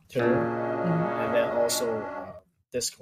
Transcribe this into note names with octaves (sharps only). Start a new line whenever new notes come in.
A#2 C#3 F#3 C#4 D4 D#5